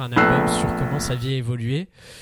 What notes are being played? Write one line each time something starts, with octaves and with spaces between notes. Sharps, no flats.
A#1 A3 B3 E6 F#6 C7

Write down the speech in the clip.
un album sur comment sa vie a évolué.